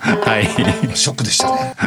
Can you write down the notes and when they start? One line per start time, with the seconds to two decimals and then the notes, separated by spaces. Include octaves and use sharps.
0.08 G#3
0.22 G#3
0.26 A3
0.45 A3
0.56 G#3
0.64 A3
1.40 C4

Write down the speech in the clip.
はい。ショックでしたね。